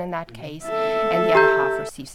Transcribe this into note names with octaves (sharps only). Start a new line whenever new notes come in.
A4 E5
G4 A#5 G6